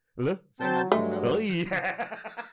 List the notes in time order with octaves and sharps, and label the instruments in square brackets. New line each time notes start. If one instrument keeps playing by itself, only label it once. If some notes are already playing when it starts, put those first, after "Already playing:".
[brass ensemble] F#3 [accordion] C4 A5 G6
[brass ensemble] G2 F#3 [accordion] G#3 [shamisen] A3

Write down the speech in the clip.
Lu? saya nggak bisa. Oh Bos. iya.